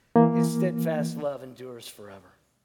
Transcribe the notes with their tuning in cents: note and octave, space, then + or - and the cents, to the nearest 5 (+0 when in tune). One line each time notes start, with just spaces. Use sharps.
E3 +0 A#3 +0